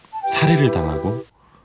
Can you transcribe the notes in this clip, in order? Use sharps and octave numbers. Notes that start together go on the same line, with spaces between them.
A5
E4 G4 B4 G5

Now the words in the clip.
살해를 당하고